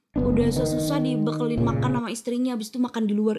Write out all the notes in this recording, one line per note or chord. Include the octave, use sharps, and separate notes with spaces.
F#1 B3 D4
D#3
A#2 C#3